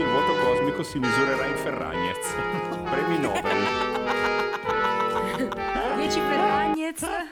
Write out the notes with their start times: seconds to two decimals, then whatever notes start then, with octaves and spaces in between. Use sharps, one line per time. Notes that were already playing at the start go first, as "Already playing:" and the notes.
Already playing: G2 D#3 F#3 A4 B4
1.01 C3 D#3 G3 G#4 A#4
1.31 G#4 A#4
1.92 A4 B4
2.23 G#2 F3 G#3 G#4 A#4
2.84 F#4 G#4
3.44 B2 G#3 G4 A4
4.05 G#4 A#4
4.65 A#2 G3 A4 B4
5.57 G4 A4
5.87 F#2 D#3 G#3 F#4 G#4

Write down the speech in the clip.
il vuoto cosmico si misurerà in Ferragnez. Premi Nobel. 10 Ferragnez,